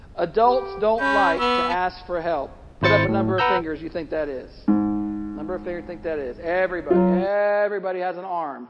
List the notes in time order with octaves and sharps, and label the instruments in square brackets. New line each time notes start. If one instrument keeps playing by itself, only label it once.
[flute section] G4
[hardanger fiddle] C#4 [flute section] B5 C#6 G6
[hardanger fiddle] B3 [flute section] C#6 E6
[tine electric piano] G#1 E4 C5 A6 C#7
A2
B4 F#5 A#5 E6 G6
[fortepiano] G#2
[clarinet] F#3 [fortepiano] F4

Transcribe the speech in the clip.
Adults don't like to ask for help. Put up a number of fingers you think that is. Number of fingers think that is. Everybody. Everybody has an arm.